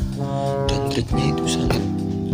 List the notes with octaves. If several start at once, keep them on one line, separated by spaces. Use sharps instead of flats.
C#3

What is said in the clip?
Dan triknya itu sangat